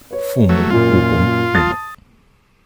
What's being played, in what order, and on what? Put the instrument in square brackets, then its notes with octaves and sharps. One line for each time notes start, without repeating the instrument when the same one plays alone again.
[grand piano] B4 C#5
[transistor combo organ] F#3 A3
[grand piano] F#2 A#2 [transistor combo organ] F4
[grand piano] A5 D#6 A6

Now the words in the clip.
父母务工务农，